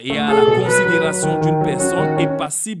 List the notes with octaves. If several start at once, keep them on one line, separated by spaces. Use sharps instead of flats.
A3
G#4 A4
B2
F#3 B4
F#3
F#3
D#3
D#3
F#3
C#4 F#4
D#3
C#4